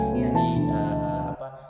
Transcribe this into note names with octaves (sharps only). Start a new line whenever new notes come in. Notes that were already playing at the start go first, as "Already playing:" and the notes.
Already playing: C#2 F#3 A3 G5 G#5
B2
E3 A5
D2